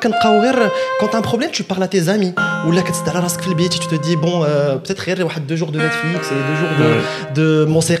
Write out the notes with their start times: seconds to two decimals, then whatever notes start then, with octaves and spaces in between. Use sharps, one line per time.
0.12 F5
0.53 C5
2.37 E3 G#3 C5 F6
5.78 A#3
6.14 C3 D#3 D#4